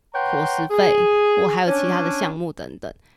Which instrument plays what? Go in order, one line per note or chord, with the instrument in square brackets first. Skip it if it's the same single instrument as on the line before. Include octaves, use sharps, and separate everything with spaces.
[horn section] B4 C#5 F#5 G5 A#5 C6
G#4
C#4 D4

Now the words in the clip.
伙食费，或还有其他的项目等等。